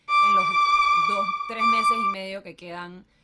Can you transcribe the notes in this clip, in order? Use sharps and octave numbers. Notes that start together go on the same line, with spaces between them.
D6
D6
D6